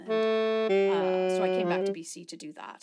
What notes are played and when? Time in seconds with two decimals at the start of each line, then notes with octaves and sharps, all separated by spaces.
0.09 A3
0.69 G3
1.00 F#3
1.64 F3
1.73 F#3
1.81 G3